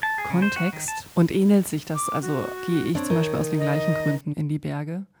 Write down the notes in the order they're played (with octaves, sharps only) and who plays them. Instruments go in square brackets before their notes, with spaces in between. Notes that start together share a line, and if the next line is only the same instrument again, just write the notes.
[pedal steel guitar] A5
G#4
C#3
C5
F#4
D#3
A5
[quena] D6
F#4
[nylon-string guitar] C4 D4 [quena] C#5
[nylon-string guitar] D#3
[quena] D#5